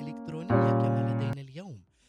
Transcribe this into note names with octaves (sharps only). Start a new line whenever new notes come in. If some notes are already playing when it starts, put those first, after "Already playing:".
Already playing: A#3 C#4
A#2 G3 C#4